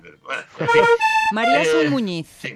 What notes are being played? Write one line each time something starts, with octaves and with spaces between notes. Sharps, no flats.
A#4
A#4
A5
F5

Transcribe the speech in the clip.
Bueno, en fin. María Eh, Sol Muñiz, sí.